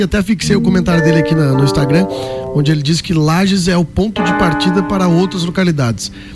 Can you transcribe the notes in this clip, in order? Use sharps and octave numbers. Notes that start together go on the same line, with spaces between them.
D#2 D#3 A#3
D4 A#4 A6
G3 D4 A5
G2
C3 G4
G#3 D4 G#4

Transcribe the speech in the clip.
Até fixei o comentário dele aqui na, no Instagram, onde ele diz que Lages é o ponto de partida para outras localidades.